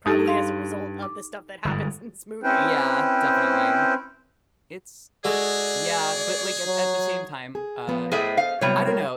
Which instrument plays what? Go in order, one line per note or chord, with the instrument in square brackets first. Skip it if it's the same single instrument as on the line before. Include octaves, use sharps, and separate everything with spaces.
[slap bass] G2 [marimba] D#4 G4 A4
[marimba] F5 C6
D6
[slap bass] G1 G#2
[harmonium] C4 C#4 E4 B4 C5 G5
[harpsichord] G#3 F#4 A4 [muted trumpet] G#4 [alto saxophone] D5
[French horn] F#3
[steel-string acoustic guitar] G#4
F3 B3
[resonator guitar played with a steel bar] A2 G#4 E5 [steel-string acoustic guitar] A4 C5 D#5
[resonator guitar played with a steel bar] F5
[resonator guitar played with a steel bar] A2 G3 C#5 [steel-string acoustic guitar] C3 F#3 B3
[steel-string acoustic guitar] A#4